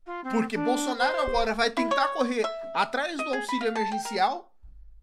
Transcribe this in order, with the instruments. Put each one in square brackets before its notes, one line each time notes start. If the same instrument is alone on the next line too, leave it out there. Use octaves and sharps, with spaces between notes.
[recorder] F4
C4
D4
C5
[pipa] E4
C#5
E5
[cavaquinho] D#5
G#4
B5
F5
A5
G5
A#4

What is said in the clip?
Porque Bolsonaro agora vai tentar correr atrás do auxílio emergencial